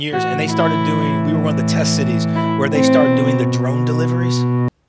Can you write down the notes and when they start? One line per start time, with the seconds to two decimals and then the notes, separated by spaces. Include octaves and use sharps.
0.12 A2 E3 F#4
0.49 E4
2.35 E4
2.73 C4
3.10 B2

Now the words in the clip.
years, and they started doing, we were one of the test cities where they started doing the drone deliveries.